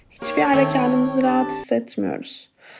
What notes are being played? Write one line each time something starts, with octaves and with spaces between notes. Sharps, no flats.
A#3 D#4 C#5 G5
D#3 A3 C4
D4 G4 A5